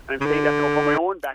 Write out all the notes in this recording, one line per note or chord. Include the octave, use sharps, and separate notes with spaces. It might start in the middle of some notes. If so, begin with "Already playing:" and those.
C#3
D3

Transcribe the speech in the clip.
And I'm saying that now for my own back.